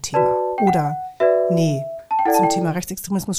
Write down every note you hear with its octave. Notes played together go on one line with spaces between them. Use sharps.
F#4 B4 D5 A5
G5
F#5
F#4 B4 D5 E5
A5
G5
E4 A4 D5 F#5
A5
G5